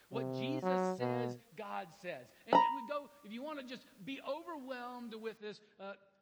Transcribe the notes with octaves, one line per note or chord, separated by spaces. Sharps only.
C3
F#3
B2
A#5 B5